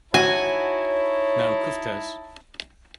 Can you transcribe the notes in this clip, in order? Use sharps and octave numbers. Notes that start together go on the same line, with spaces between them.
D#4 E4 F#4 C#5 G#5 A5